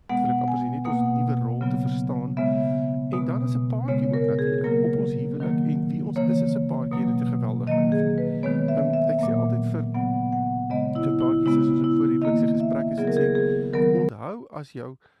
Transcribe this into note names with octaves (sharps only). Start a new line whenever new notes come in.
B2 G#3 B3 F#5
G#5
B2 A#3 F#5
C#3 F#3 B3
C#3 G#3 B3 E5
B2 G#3 B3
C#3 G#3 B3 C#5
A#4
G#4
C#3 F#3 A#3 A#4
D#3 F#3 A#3
C#3 E3 A#3 C#5
B2 F#3 A#3
D#3 F#3 A#3 D#5
G#4
B4
D#3 G#3 B3 C#5
E5
E5
A#2 F#3 A#3
C#3 F#3 B3 F#5
F#5
C#3 G#3 B3 D#5
E4
E4
C#3 G#3 B3 E4
E4
D#3 A#3 D#5
E5
C#3 F#3 B3 G#4
A#4
G#4
G#4
D#3 F#3 B3 A#4